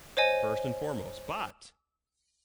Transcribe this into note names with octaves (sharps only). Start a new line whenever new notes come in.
C5 C#5 D#5 G#5